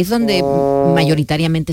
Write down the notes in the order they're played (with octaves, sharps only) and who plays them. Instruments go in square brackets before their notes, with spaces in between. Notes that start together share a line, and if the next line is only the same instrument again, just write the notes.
[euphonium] C#3